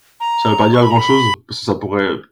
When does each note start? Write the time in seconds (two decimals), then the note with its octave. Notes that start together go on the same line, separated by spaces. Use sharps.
0.20 A#5
0.74 C#6
0.82 B5
0.91 A#5
0.99 B5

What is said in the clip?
ça veut pas dire grand chose, parce que ça pourrait,